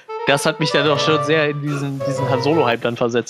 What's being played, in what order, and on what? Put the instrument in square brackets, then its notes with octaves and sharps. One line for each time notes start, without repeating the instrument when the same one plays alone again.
[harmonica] A4
A#4
A4
B4
D5
D#5
[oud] D3
[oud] C#3 [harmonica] A4 B4 D5
[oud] C3 [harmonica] C#5
[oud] A#2 [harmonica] B4
[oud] B2 [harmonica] B4
[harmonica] A#4
A#4
[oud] A#2 [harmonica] A4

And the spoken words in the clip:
das hat mich dann doch schon sehr in diesen, diesen Han Solo-Hype dann versetzt.